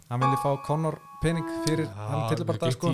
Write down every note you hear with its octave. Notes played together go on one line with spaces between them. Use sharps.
G#5 C#6 D6
E4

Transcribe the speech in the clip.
Hann vilji fá Conor pening fyrir hann tilbarta sko.